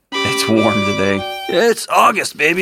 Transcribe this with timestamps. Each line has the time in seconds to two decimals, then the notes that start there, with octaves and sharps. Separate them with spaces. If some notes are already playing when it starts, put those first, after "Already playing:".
0.12 C#4 G4 B5 D6
0.57 F#4 D5 B5 D6
1.18 G5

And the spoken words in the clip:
it's warm today. It's August, baby.